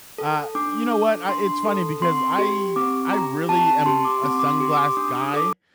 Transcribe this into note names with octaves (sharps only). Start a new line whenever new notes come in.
A4
D4 D6
A4
D4 C6
A4
C4 C6
G4
C4 D6
G4 A#5
C4 A5
A5
G4 C6
D6
C4 D6
D6
C6
G4
D6
D4 D#6
D#6
A4 D6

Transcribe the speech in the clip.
Uh, you know what? I, it's funny because I I really am a sunglass guy.